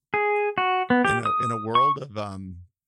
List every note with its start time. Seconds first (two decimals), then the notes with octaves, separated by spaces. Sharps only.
0.14 G#4
0.58 F#4
0.90 B3
1.05 G4
1.26 D#6
1.75 C#6